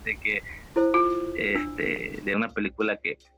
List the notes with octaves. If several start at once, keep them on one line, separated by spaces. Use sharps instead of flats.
E4 A4 C5
F4
D4 E6